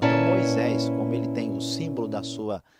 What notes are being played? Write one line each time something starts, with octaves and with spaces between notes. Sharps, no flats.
A#2 C#4 E4 B4 A5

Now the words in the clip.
Então Moisés, como ele tem o símbolo da sua